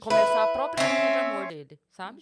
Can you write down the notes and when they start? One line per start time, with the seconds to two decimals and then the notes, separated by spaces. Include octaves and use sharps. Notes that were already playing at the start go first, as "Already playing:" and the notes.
0.10 E4 B4
0.77 C4 C#4 E5